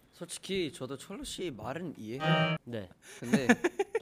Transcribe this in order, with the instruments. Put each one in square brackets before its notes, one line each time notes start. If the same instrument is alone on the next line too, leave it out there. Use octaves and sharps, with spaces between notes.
[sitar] D#3 E3 [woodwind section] F#3 D#5 G5